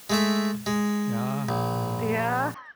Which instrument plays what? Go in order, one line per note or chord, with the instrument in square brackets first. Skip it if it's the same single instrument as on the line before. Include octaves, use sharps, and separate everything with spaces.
[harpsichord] G#3 A3 E5
G#3
A#1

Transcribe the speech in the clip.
Ja. Äh, ja.